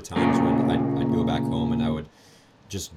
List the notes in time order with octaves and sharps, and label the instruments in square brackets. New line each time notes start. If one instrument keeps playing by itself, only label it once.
[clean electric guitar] A#2 C#3 A3 A#3